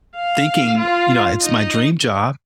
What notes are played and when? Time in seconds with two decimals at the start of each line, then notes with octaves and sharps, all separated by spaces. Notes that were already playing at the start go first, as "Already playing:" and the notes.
0.16 F5
0.78 F4
1.41 D#4 D#5